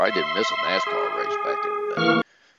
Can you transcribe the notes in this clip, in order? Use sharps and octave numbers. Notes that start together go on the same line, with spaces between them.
E5 C6
G#4
E3 A#3 C#6 F6